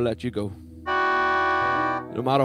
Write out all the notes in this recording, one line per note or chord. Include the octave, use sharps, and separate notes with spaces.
E4 F#4 D5 G5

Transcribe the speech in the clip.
let you go. No matter